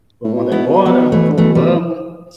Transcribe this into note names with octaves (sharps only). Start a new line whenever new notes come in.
A2
B2
B3 E4
G3 B3
E3 A3
D3
B2 E3 A3
G3